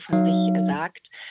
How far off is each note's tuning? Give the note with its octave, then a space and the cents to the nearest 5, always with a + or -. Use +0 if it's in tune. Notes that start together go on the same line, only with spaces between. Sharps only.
F#3 +0 D#4 +0 F5 -45